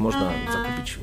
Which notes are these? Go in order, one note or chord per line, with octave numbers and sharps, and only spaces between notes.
C#4
C#4
B3
A#3
B3